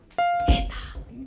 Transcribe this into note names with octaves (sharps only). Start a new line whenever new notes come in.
F5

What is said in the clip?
Heta.